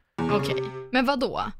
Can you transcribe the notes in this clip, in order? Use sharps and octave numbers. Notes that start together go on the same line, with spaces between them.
E2
C#3
C#3
C3